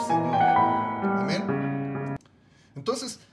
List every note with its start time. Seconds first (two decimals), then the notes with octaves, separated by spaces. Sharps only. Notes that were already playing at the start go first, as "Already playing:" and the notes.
Already playing: A#3 A#5
0.09 E3 G#5
0.33 G5
0.40 F#5
0.48 G5
0.56 A2 B5
1.02 G3
1.48 C#3
1.95 C#3